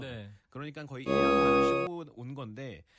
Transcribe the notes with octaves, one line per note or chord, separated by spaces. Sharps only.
C#2 C#5 D#6